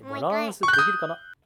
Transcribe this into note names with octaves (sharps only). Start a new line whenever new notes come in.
C#6
F#6
G6
D#6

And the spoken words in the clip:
バランスできるかな？